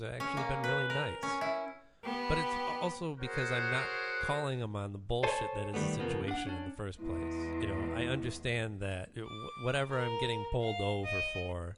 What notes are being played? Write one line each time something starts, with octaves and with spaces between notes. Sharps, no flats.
C#4
A#3
B4
A#4
C#4
E4
B3 G4
F#4 G#4 A#4 C5 C#5 F#5
A4 C5 C#5 G#5 A5
D#3 G3 A3 B3
F2 C#3 F3 A#3 B3
D4 F#5
C#4 D4
E2 G#3 E4
D6
A#4
F5
D#5